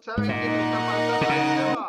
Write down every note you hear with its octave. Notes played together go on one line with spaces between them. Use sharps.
G#2
A#2 D#4 A#4 D#5 F#5
C3
C#3